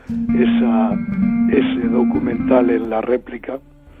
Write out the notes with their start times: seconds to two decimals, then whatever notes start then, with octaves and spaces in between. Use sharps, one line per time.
0.09 A#3
0.29 A#3
0.91 G3
1.12 G3
1.22 A#3
1.53 C4
1.83 A#3
2.15 D4
2.23 C4
2.32 A#3
2.40 C4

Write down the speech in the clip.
esa, ese documental en la réplica?